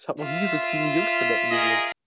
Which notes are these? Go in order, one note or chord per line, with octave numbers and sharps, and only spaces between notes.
F4 E5
G#4 A#4 D#5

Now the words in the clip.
Ich habe noch nie so clean Jungs-Toiletten gesehen.